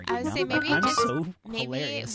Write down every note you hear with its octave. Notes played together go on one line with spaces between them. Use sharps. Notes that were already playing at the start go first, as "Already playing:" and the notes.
F#4
D#4
F#4
D#4 F#6
D4
F#6
C4 D#6
A#4 D6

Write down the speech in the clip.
You I would know? say maybe like, it I'm just so maybe hilarious.